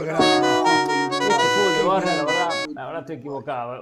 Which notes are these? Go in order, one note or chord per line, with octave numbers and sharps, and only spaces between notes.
D#4 F#4 C#5
B4
A#4
A#4
C#5
B4
A#4
B4
C#5
B4
C#5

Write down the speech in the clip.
Qué grande el fútbol uruguayo. Este fútbol de barrio, la verdad, la verdad estoy equivocado.